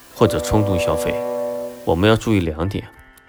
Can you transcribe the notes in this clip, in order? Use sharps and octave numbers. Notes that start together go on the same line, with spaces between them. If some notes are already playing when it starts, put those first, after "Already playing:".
B2 D5